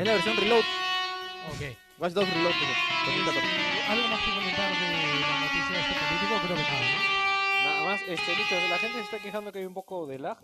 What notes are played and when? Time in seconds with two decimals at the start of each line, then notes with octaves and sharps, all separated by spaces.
0.06 E4
0.27 F4
0.47 F#4
2.22 F#4
2.36 E4
2.51 F4
2.62 F#4
2.74 F4
2.90 E4
3.04 E4
3.17 E4
3.32 E4
3.45 D#4
3.58 D4
3.71 C#4
3.92 G4
4.12 G#4
4.23 G4
4.42 F#4
4.53 D4
4.73 D4
4.94 C#4
5.04 D4
5.13 C#4
5.22 D4
5.32 C#4
5.74 D4
5.86 C#4
5.97 D4
6.57 D4
6.69 G#4
6.82 G4
6.97 G4
8.19 G#4
8.29 G4
8.39 G#4